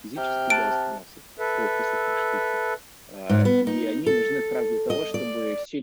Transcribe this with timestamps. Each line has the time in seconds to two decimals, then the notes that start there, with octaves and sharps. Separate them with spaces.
0.17 C3 G5 F6
0.50 A5 F#6 D7
1.37 A4 B4 E5
3.29 G#2
3.45 B3
3.67 D#4
4.06 A4
4.90 D#5
5.14 D5